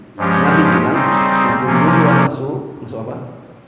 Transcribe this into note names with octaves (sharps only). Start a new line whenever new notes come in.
G2 F3 G#3 C#4 G4
C#3 G3 C4 D#4
C3 F3 A#3 C#4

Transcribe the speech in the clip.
Nabi bilang 72 masuk masuk apa?